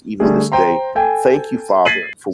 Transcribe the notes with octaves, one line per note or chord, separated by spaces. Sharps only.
D3 G3 A3 G#4
C5 G5 A#5 C6
A4 G5 G#5
G#6 A6 B6 C7 D#7 F#7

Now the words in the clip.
even this day. Thank you, Father, for